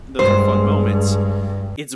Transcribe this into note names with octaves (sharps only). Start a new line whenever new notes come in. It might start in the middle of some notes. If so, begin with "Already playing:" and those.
G2 G#3 C5